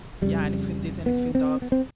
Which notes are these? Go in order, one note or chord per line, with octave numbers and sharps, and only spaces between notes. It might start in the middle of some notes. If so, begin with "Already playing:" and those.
F2 C#3 G3
B3
C4
B3
C4